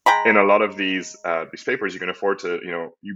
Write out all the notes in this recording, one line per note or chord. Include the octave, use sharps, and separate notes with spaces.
G#3 G5 A#5 B5